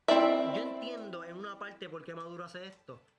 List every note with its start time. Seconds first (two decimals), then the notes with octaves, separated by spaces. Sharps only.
0.08 C4 E4 D5 E5